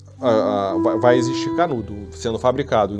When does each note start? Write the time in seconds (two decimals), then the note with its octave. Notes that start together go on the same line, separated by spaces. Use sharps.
0.20 C4
0.70 E4
1.07 E4